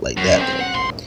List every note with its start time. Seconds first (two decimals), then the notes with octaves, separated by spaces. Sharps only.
0.17 F#2
0.41 C4
0.60 F#5
0.75 C6